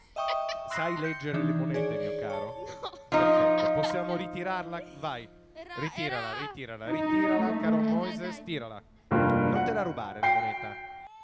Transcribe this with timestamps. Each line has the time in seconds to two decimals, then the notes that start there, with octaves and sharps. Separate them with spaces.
0.16 D#5 E5 G5 C#6 D#6
0.70 C6 E6 F#6 A#6 C7
1.04 G6 C#7
1.33 D#3 E3 D4 D#4
1.74 G#4 C#5 D5
2.30 C#5 A5
3.12 F3 D#4
6.87 D#4
7.43 A3
9.11 F1 G2 A#3 F4
9.55 F#5
10.23 G5 C7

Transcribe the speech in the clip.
Sai leggere le monete, mio caro? No. Perfetto, possiamo ritirarla? Vai. Era- ritirala, era- ritirala, ritirala, caro dai, Moises, dai. tirala. Non te la rubare la moneta.